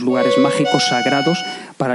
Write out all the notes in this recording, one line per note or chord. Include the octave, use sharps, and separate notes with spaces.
B4 C#5
F#5